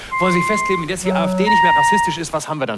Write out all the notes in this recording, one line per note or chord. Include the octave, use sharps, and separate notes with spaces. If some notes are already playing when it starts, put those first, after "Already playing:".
C6
F#3
A#5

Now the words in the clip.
wollen sich festlegen, wenn jetzt die AfD nicht mehr rassistisch ist, was haben wir da